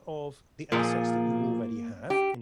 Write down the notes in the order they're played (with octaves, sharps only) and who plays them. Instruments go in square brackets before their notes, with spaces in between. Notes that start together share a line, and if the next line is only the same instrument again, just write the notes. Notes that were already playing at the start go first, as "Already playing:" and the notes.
[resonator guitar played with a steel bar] A#2 F3 G#4 [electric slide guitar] A#3
[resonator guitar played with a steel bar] G4